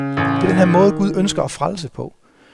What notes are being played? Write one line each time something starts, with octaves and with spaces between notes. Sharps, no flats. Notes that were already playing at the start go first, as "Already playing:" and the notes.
Already playing: C#3
A1 C#4
D#3
D#3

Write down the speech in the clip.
Det er den her måde, Gud ønsker at frelse på.